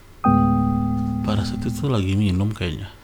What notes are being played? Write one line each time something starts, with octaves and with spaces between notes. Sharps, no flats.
D2 A2 G#3 B3 G5 D#6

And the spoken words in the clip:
pada saat itu lagi minum kayaknya.